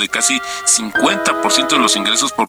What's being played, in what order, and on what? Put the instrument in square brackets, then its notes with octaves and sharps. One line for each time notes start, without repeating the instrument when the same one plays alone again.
[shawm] G4 [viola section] F5
[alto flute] E4 [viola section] G#4 D#5 [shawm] B4 [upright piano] G6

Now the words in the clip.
de casi 50% en los ingresos por